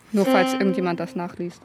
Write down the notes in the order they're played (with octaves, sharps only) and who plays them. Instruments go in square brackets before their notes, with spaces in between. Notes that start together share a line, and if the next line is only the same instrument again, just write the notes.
[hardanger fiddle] C4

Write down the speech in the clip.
Nur falls irgendjemand das nachliest.